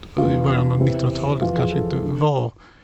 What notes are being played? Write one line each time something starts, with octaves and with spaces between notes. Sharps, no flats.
E2 D3 F4
E2 C3 E3 E4
F2 E3 F4
G#4
A4
D3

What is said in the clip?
i början av 1900-talet kanske inte var